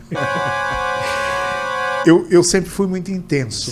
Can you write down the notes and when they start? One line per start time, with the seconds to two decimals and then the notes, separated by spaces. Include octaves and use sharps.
0.16 C5 C#5 F#5 G#5 B5 D6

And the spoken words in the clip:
eu, eu sempre fui muito intenso.